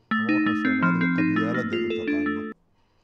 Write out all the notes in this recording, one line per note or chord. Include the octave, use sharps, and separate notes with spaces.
A3
D#4
A3
C4
F3
C4
D#4
A3
A#3
F4
A4
D4
A3